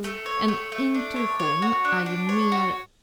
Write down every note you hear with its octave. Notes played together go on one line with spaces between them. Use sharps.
A3
C#5
A3
A3
D4
C#5
C#5
F#4
D4
D4
C#5
F#4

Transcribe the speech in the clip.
att en intuition är ju mer